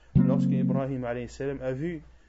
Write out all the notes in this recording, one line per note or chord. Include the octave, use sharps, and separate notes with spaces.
C#3 F#3 A#3 C4